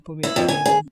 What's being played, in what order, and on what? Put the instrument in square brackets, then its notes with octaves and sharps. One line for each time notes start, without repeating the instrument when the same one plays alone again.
[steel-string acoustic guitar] E4
F2
G#5
G#4